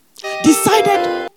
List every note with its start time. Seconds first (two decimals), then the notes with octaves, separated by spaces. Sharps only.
0.24 G4 D#5
0.46 A4 A#4
0.72 G2 A#3 F5
0.94 F2 F4 B4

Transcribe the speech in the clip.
decided